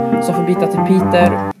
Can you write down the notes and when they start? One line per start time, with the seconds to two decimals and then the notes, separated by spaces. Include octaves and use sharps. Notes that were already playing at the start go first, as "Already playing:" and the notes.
Already playing: C3 A#3
0.12 A#3
0.33 G4
0.56 G3
0.77 F3
0.99 G2
1.20 G2